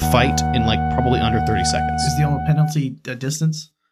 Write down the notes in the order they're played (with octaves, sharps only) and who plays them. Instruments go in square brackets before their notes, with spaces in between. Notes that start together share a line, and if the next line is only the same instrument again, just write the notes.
[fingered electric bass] D#2 [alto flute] F#5